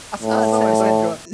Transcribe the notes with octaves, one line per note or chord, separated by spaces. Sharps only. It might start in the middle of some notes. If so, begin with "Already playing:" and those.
A2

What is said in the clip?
A situação é tão idiota.